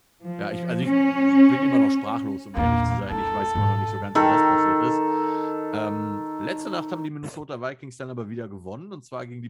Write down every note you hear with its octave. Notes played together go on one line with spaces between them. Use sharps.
F3
C#4
A#1 E2 A#3
E4 A4
G#2
D#3 A4